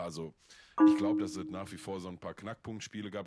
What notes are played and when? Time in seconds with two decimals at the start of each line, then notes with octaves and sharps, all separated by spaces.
0.78 D#4 C5 B5 D6